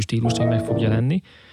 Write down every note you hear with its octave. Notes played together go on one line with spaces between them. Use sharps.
A#1 A2 E3 A3 F5
D#5
E5
E2 C#3 F3 A#3 D5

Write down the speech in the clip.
stílus, ami meg fog jelenni.